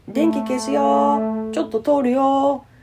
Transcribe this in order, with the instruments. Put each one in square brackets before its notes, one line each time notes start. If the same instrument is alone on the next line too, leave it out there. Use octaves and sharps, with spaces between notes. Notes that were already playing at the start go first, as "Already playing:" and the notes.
[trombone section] A3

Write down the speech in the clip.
電気消すよ。ちょっと通るよ。